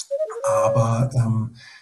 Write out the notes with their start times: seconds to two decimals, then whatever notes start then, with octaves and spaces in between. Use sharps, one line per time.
0.10 C#5
0.18 D#5
0.26 A4
0.34 A#4
0.42 C#5